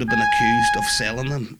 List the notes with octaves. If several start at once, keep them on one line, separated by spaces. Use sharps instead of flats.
G#5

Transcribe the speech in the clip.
have been accused of selling them